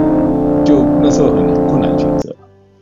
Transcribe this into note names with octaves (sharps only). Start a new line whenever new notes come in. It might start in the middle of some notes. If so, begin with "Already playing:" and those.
Already playing: F2 D3 A3 C4 D#4
D4